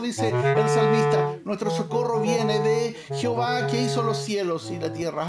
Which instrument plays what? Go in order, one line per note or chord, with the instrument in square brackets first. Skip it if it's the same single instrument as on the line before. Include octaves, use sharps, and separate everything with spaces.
[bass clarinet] A2
B2
C#3
D3
E3
D3
D3
E3
D3
C#3
A2
B2
D3
C#3
A2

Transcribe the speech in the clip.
Dice el salmista. Nuestro socorro viene de Jehová que hizo los cielos y la tierra.